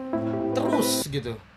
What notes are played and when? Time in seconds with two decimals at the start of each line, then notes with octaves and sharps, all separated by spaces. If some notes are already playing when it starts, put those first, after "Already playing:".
Already playing: C4
0.13 A2 E4
0.33 G4
0.40 A2
0.53 B4
0.65 C4
0.73 B4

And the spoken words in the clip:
Terus gitu.